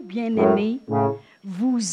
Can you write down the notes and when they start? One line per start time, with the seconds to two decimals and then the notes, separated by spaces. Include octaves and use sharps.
0.36 F#2 A2
0.89 A2 C#3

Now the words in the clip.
bien-aimés, vous